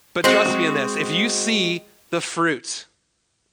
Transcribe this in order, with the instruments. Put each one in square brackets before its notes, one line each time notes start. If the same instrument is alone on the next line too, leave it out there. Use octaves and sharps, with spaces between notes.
[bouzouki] G#3 C4 F#4 [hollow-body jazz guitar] C5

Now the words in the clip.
But trust me on this if you see the fruit,